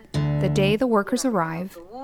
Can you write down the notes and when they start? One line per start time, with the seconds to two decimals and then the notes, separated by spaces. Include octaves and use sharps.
0.14 D2 D3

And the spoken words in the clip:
the day the workers arrive,